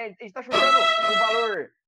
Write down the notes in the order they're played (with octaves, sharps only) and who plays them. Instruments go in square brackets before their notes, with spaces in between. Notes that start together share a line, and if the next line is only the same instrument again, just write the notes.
[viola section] E5
E5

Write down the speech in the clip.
É, a gente está chutando um valor